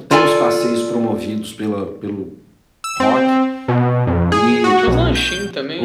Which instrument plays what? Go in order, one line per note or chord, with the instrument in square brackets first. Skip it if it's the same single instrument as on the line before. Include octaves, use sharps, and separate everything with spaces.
[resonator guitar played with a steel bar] F4 A4 D5 G#5
[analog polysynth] E6
C4
B2
F2
G#4
F#4
B1
G6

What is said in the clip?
tem os passeios promovidos pela, pelo rock. E Tinha uns lanchinhos também.